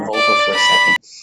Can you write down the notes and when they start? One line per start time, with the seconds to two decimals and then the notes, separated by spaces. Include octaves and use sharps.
0.15 D5
0.55 B5